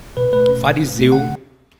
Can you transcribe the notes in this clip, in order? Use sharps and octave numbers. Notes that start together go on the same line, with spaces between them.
B2 B4
A3 B4
C#4
B2
B2
A3
D3 F#5